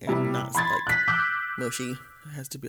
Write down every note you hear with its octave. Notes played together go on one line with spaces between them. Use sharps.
C3 G3 E4
B5 C6 G#6 A6
F#6 B6
D6 E6 F#6 G6